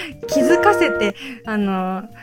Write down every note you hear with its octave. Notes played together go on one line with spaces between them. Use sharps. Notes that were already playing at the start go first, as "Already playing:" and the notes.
A#4
D#5
F4
A#4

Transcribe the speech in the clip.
気づかせて、あの、